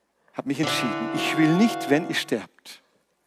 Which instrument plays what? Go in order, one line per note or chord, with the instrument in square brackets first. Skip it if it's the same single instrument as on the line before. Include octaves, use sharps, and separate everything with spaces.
[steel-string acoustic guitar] D3 E3
[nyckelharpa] F#4 F5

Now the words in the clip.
habe mich entschieden, ich will nicht, wenn ihr sterbt,